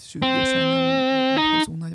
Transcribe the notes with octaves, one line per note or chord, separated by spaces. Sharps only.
C4
D#4